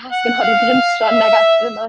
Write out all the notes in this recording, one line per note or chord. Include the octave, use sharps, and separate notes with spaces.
F#5
F5
E5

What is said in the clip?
hast. Genau, du grinst schon. Da gab es immer